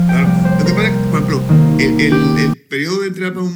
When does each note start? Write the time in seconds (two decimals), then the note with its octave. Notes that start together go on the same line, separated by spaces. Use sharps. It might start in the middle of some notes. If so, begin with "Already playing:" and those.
Already playing: F3 F5
0.09 G5
0.22 C3 G3 A#3 G5
0.45 C5
0.66 A#4
1.49 D#3 A#3
2.12 G4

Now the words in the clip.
Claro. Lo que pasa es que, por ejemplo, el, el, el periodo de entrenar para un